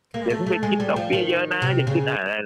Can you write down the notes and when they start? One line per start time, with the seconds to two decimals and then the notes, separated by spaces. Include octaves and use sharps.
0.14 A#3
0.30 A3
0.46 A3
0.63 G#3
0.80 G3
0.96 F3
1.13 D#3
1.62 C3
1.87 C#3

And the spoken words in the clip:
อย่าเพิ่งไปคิดดอกเบี้ยเยอะนะอย่าคิดอ่า